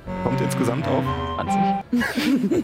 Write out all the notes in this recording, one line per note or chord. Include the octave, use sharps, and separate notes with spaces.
F#1 F#3
C3
G2
E2 C6
F3 G3 G5